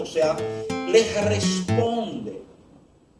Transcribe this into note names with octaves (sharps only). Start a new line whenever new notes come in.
D2
A2
C4
D#5
G2
F#3
A2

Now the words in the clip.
O sea, les responde